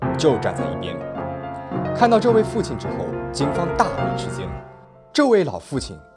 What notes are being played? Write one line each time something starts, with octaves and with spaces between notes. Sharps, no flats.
F#1 F2 C3 F3 A3
F#5
F5
F#2 C#3 F3 A#3 C#5
C#5
C#5
D#5
F2 C#3 A3 F5
F5
F#1 F#2 D#3 F#3 F5
D#5
C5
A4
C2 C3 F#3 A3 F4
F#1 F2 C3 F3 A#3 F4
F4
F2 C#3 A3 A4
A#4
A#4
C#5
C2 C3 F#3 A#3 F5